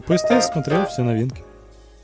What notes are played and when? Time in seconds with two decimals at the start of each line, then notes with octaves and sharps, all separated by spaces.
0.11 D#5
0.24 D#5
0.30 F3 C4 D#4 A#4 F5
0.70 F3 G#3 D4 G4